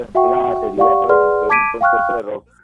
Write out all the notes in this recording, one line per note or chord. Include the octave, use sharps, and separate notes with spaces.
F#4 E5 F#5 G5 C#6
G4 D5 F5 F#5 C#6
G#4 B4 D5 F#5 C6 F6
A5 D6 G#6 B6 D7 D#7
F5 G5 C#6 F6 F#6